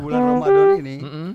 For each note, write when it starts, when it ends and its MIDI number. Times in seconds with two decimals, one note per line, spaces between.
0.12 0.38 59
0.46 0.73 67